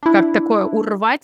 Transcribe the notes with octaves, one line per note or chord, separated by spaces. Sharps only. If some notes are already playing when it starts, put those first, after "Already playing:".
D4 E4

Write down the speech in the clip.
как такое урвать